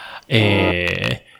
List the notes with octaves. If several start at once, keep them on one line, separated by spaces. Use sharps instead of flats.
C#3 F3 G#3 D#4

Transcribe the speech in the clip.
诶，